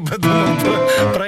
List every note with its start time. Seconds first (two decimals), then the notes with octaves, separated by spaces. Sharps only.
0.23 E3
0.46 D4
0.65 C4
0.98 G#2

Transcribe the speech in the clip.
подумал про, про